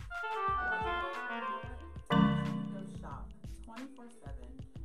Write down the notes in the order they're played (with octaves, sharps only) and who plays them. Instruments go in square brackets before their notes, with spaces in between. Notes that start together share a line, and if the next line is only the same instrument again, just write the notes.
[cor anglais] F5
A4
G4
F#5
A4
F4
C#5
B3
A#3
C5
[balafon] D3 F3 G#3 C#4 A#4 C#6